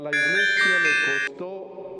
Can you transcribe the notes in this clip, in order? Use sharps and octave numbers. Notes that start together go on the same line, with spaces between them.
F#6 G#6 A6 C7 D7
G6 A6 G7
D6 G6 A#6 C7
C7 D#7 E7